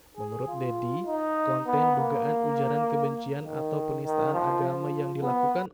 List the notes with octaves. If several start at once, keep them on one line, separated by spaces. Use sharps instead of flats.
G#4
F4
D#4
B3
A#3
D#3
D#3
F3
F3
B3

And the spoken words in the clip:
Menurut Dedi, konten dugaan ujaran kebencian atau penistaan agama yang dilakukan